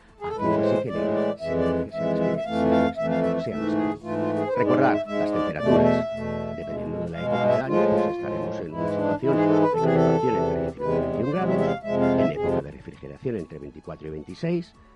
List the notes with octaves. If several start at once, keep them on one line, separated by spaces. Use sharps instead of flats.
G#4
A4
A2 E3 G#3 B4
C5
A2 E3 G#3 D5
D5
F2 E3 G#3 E5
D5
F2 E3 G#3 E5
E5
E5
F2 E3 A3 F5
F5
F2 E3 A3 E5
F5
E5
E5
G#2 E3 A3 E5
G#4
G#2 E3 A3 F4
F4
G#4
C5
G#2 G#3 B4
D5
D5
E5
G#2 G#3 E5
D5
E2 B2 A3 D5
E5
E2 B2 A3
B2 G#3
B2 G#3 F5
F5
E5
A2 F3 G#3 F4
F4
A2 F3 G#3
G#2 E3 G#3 E4
E4
D4
G#2 E3 G#3 E4
G#4
A4
B4
E2 C3 E3 A4
G#4
A4
E2 C3 E3
E2 C3 G#3 B4
C5
E2 C3 G#3 D5
E5
E5
F5
F2 C3 F3 G#3 E5
F5
E5
F2 C3 F3 G#3 G#4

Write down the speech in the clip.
haciendo así que el aire que se respire sea más limpio, sea más puro. Recordar las temperaturas. Dependiendo de la época del año, pues estaremos en una situación de calefacción entre 19 y 21 grados, en época de refrigeración entre 24 y 26